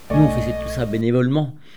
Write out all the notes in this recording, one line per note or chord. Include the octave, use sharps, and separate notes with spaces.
B1 A3 D5 D#5 G#5 C#6